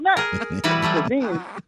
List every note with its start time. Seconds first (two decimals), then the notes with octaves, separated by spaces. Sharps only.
0.17 G#4 A#4
0.64 E3 G3 E4 F#4 B4
0.82 E3 F#3 G3 A3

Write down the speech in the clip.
now. so then,